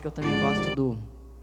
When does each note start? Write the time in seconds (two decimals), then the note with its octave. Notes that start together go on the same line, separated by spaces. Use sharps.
0.21 F2 D3 F3 G#3 D5
0.54 C3 D#3 G3 C4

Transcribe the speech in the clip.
que eu também gosto do